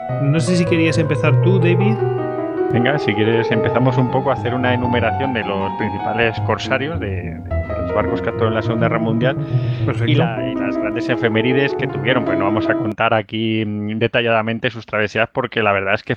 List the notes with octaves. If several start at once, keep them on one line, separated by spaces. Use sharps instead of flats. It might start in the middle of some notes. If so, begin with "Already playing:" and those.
Already playing: E5 F#5
C3 D#5
A#2
C#5
A2 B4
C5
A2
B4
B2 A#4
A4
G#4
G4
F#4
D#4
E4
F#4
G4
G#4
G#4
A#4
A4
C3 D#5
G#5
C3
A5
F#2 G#5
G5
G#2
F5
A2
G#2 A5
F#2 A5
G2
F#5
G#2 G5
F#2 G#5
G2
A#5
G#2 G#5
F#5
F5
G#2
A2
F#2
E2
E2 E5
D#5
F2
A#4
F2
F#2 F4
G#2
E4
A#2 D#4
E3
D#3 E4
C#3
D3
C#3
B2
A#2
A2
B2
C3 E4
D#4
E4
E4
G#4
A4
D3 G#4
F#4
C#3
F4
C#3 D#4
E4
D#4
E4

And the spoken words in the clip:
no sé si querías empezar tú, David. Venga, si quieres, empezamos un poco a hacer una enumeración de los principales corsarios de, de- de los barcos que actuaron en la Segunda Guerra Mundial y, la- y las grandes efemérides que tuvieron. Pues no vamos a contar aquí mm, detalladamente sus travesías porque la verdad es que